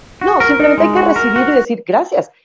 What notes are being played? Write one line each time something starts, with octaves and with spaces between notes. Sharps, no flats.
F#4
A#4
D#4
G#3
F#4
A#4
F#4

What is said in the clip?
No, simplemente hay que recibirlo y decir gracias.